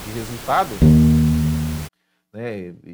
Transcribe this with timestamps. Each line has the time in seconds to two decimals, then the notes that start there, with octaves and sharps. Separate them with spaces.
0.82 D#2